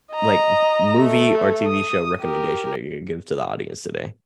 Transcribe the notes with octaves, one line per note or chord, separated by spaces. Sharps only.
D#5 A#5
A3
D#6
G4 A#4